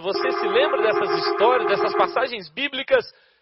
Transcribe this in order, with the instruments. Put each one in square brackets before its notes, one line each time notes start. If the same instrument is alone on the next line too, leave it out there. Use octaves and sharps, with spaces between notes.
[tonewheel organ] F4 G4 G#4